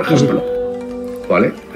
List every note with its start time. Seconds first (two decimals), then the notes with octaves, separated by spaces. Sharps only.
0.07 B3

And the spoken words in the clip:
ejemplo. ¿Vale?